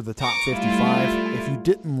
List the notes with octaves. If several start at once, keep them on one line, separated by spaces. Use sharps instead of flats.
A#5 C#6 D6
G3 A3 E4 F4